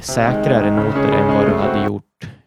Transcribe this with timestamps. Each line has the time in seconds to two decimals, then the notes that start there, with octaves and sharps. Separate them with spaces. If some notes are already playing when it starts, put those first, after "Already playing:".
0.08 C3
0.26 D#3 G#3 D#4
0.43 C3
0.60 D#3 G#3 D#4
0.78 C#3
0.94 G#3 C#4 G#4
1.12 C#3
1.29 G#3 C#4 G#4
1.46 A3
1.62 C4 F#4